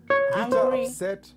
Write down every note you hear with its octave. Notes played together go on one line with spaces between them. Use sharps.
C#5
C5